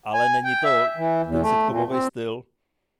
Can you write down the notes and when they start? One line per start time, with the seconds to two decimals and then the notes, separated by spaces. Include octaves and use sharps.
0.13 G#5
0.44 G5
0.64 E5
0.96 E3
1.26 E2
1.42 A3
1.68 A#2
1.90 C4